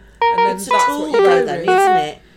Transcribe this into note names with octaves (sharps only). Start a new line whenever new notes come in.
A#4
A#4
B4
A#4
G4
F#4
G4
F#4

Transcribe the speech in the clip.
and then it's a that's tool what you though, then, with. isn't it?